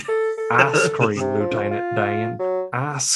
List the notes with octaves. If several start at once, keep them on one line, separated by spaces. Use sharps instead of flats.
A4
A4
C3
F3
F4
F#3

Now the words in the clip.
Ice cream, Lieutenant Dan. Ice